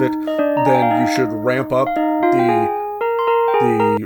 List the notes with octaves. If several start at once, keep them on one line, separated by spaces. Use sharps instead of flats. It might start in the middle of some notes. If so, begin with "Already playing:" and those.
Already playing: D#4
D#5
D4 D5
A#5
G#5
G5
F5
D#4 D#5
F5
D#4 D#5
F4 F5
G5
G#4 G#5
A#4 A#5
C6
A#4 A#5
G5
G#4 G#5
A#4 A#5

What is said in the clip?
it, then you should ramp up the the